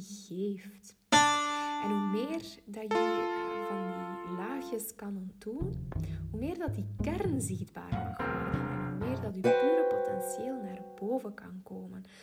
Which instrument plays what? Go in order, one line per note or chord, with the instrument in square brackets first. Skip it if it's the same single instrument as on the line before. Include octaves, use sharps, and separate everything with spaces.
[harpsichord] D4
[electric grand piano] F4 A4
[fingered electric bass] D#1 D2 C3 F3
B1 F#2 D#3 E3
G#2
C2 G#2 G#3 A#3
G2 A#2 D#3 F#3
[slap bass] F2 A2 [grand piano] F5 F#5
[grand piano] E1 C4 A#4 [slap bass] D2
[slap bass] C3 D4
[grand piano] A#1 [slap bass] F#2 B2
[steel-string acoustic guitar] F#4 B4 C5 F#5 G5